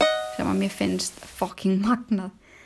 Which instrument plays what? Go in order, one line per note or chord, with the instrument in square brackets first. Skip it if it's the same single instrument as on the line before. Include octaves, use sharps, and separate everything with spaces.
[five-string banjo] D#5 F#5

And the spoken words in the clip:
sem að mér finnst fucking magnað